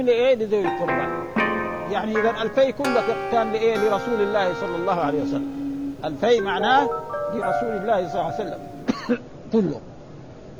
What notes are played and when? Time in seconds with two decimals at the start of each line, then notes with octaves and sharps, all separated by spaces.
0.64 F4 G5 A#5
0.88 E2 C4
1.36 F2 A3 D#4 G#4 D5 C6
2.14 G#3 C#5
2.84 C#4 G4
3.75 A#3 C4
5.00 C#4
6.38 G4 G6
6.57 A4 B4 D#5 G5 G#5
6.76 A#4 B4 F#5 A#5
6.91 E6
7.10 D5 D6
7.42 D5 F5 F#5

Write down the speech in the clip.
لإيه؟ لذوي القربى. يعني اذا ألفي كله كان لإيه؟ لرسول الله صلى الله عليه وسلم. ألفي معناه لرسول الله صلى الله عليه وسلم. كله.